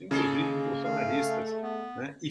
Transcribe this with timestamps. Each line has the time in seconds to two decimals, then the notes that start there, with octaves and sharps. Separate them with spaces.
0.11 C#3 G#3 A#3 G#4 A4
0.85 A3 F5
1.63 B3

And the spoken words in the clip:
inclusive de bolsonaristas. Né? E